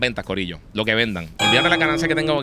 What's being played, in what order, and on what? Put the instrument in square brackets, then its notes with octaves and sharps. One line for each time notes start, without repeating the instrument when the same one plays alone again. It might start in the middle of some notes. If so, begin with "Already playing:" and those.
[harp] E1 [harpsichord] G5 G#5 D#6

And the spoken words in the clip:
ventas, Corillo. Lo que vendan. Olvídate la ganancia que tengan o